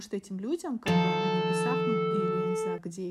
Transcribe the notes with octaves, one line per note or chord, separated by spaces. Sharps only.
D#3 F3 A4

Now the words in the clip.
что этим людям, как бы на небесах, ну, или я не знаю, где